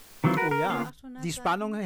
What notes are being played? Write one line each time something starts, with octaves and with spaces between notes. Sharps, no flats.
D#3 E3 F#3 C4 F4
F#4 A#4 B4
A#4
A#3 B3 C#4 F4 F5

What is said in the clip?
Oh ja, 800 die Spannung Seiten?